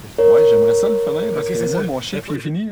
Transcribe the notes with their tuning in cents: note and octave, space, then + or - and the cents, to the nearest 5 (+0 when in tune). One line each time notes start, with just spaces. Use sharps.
A#4 +0 C#5 +0